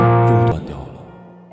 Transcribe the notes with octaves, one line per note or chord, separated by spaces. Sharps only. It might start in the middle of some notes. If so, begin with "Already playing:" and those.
Already playing: A#2 F3 A#3